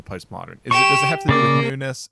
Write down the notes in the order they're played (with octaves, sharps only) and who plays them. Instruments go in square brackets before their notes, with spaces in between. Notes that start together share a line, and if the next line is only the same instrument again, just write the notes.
[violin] G4 E7 [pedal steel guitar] C#6
[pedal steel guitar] C#3 D5 D6 [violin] A#3